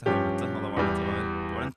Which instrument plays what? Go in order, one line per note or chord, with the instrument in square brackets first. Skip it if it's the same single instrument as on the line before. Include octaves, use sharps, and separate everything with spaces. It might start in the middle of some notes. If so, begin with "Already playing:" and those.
[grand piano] G2 F3 C#4 G4
E2 E3 G3